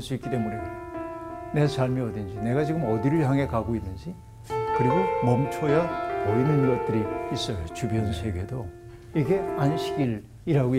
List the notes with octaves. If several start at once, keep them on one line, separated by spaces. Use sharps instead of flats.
F4
E4
E4
F4
G4
F4
F4
A4
A4
A4
A#4
C5
A#4
F4
E4
F4
G4
A4
A4
A4
A#4
A4
E4
F4
F4
A4
G4
F4
E4
G4
F4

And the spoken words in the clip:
수 있기 때문에 그래요. 내 삶이 어딘지, 내가 지금 어디를 향해 가고 있는지, 그리고 멈춰야 보이는 것들이 있어요. 주변 세계도. 이게 안식일이라고